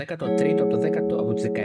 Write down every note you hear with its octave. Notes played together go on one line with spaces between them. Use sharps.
F#3 A3 E4 G#4 C#5